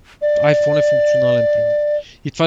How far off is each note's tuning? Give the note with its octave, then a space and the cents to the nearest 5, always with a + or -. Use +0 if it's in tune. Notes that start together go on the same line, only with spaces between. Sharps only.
D5 +10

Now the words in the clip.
iPhone е функционален, примерно. И това,